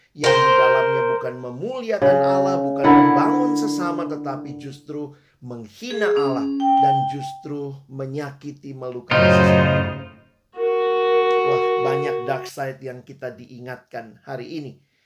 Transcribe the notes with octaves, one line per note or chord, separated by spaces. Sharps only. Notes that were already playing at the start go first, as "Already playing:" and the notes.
A#4 C5
C#3
D3 E4 A#4 F#5
G#4
C#4
G5
G5
F#2 A2 C#3 F#3 D#4 F4 C5 D#5
F#4 A#4